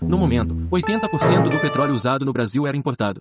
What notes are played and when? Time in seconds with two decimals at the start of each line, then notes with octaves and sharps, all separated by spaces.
0.02 E2
0.83 A4 A5
1.21 A#2 C#3 E3 A4 D#5
1.51 D5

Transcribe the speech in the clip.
No momento, 80% do petróleo usado no Brasil era importado.